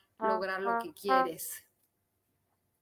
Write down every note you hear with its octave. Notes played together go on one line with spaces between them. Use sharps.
A3
A#3
C4